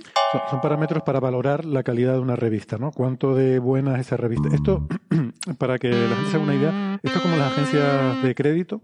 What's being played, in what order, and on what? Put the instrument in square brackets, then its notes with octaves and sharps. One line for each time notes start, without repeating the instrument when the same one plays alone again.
[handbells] C#5 E5 G5 G#5 C6 D6
[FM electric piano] D2
[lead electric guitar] G3
C4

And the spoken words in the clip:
Son, parámetros para valorar la calidad de una revista, ¿no? Cuánto de buena es esa revista. Esto, para que la gente se haga una idea, esto es como las agencias de crédito